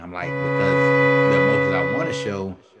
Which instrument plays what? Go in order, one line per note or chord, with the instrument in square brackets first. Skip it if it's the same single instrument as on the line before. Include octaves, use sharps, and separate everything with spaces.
[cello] C#3 B4